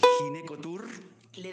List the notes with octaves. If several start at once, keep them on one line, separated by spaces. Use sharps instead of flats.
B4